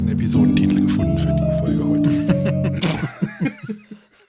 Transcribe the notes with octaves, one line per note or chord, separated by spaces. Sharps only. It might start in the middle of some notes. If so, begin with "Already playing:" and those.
Already playing: F2 D3 G3 A#3
G2 D#3 G3 B3 D4
D2 C#3 E3 G#3 E5
E5
D#5
A2 E3 A3 D4
F#2 C#3 F#3 C#5
D#5